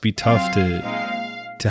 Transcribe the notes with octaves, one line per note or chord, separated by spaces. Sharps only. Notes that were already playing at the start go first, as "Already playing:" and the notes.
F#3 C4 F4 F5
A#2 G#3 C4 D#4 F5